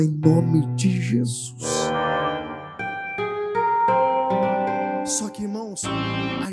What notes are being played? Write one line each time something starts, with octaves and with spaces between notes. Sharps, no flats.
B2
D#2 D3 B4 G5
D3 A#3 D4
G5
G#4
A#4
C4
G3
D4
C5
A1 G3 C4 C#4 C#6 E6